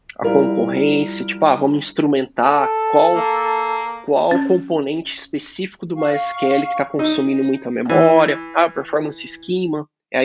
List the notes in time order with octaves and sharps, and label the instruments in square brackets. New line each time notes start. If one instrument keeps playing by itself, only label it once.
[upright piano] F3 G3 E4 A#4 F5
[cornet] A4
[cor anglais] A#3
[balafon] C#4
[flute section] F5 C#6
[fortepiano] D#4
E3